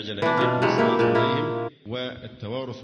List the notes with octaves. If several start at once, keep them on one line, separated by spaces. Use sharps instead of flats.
E3 D4
B2 F4
C3 E3 F#3 G#3
A#3 E4 G4
A#2 G#3
A#3 E4 F4